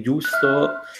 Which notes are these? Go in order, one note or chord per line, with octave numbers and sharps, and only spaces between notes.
F#6
E5 F6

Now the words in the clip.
giusto